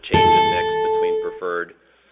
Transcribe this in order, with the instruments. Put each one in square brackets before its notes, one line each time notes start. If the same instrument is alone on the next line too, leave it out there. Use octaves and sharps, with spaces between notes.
[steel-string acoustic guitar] A4